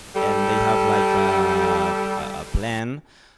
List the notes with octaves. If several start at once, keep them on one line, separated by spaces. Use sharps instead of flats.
G3 A4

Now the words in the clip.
and they have like a, a plan